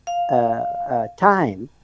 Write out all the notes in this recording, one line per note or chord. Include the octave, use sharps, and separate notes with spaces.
F5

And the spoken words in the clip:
uh, uh, time